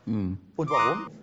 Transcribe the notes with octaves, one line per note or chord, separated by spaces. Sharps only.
A#5 C6 D6 D#6 F#6